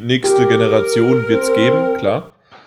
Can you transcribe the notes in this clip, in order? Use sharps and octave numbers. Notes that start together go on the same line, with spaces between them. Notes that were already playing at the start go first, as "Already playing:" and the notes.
G4 A#4
C4